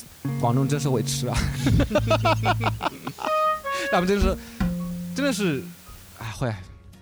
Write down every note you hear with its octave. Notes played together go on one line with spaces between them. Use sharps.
C#3 A#3
A1
D#5
C#5
A#3
F3